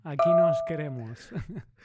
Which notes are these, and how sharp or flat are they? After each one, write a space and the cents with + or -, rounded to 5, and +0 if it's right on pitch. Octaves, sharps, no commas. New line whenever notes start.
E5 +0 D6 +15